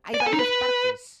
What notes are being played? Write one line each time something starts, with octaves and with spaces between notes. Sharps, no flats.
D5
G#5
A4
D#4
B4